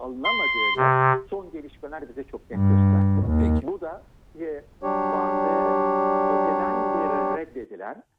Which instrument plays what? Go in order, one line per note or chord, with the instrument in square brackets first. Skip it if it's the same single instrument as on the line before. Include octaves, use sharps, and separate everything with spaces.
[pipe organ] C6
C3
[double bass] G2
D#2
[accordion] F#3 G3 D4 G4 C#5